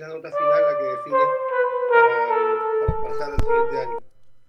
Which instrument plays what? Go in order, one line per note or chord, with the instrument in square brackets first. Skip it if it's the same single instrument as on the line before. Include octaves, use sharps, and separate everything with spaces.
[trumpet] D5
C5
B4
A#4
A4
A4
A#4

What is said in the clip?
la nota final la que define para, para pasar al siguiente año.